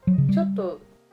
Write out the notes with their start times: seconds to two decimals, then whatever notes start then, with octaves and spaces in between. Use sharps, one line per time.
0.07 F#3
0.18 C#3
0.29 G3